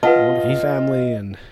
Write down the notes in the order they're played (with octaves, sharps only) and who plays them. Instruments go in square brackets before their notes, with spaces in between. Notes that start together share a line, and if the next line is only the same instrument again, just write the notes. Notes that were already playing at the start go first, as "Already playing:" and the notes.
[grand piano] F4 [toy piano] B4 F#5 A5 [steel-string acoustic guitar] D#5